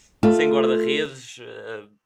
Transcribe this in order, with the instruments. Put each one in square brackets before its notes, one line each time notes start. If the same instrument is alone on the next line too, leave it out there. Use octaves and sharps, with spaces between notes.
[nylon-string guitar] A3 F4